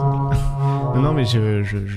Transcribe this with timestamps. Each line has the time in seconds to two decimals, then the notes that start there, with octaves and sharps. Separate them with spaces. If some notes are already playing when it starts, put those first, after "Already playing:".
Already playing: C#3
0.55 C#3
0.79 B2